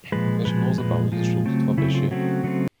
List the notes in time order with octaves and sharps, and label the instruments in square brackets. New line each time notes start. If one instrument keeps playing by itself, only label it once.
[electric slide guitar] A#2 F3 G#3 B4
A#2 F3 G#3 B4
A#2 F3 G#3 B4
A#2 F3 G#3 F4
C#3 F#3 A3 C4
C#3 F#3 A3 C4 E4
F4
C#3 F#3 A3 C4 F#4
C#3 F#3 A3 C4